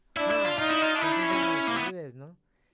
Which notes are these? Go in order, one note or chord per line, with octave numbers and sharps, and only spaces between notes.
D4 E4
E4
F4
D#4 F4
E4
F4
D4
D#4 E4
D4
C#4
C#4
C#4
A#3
B3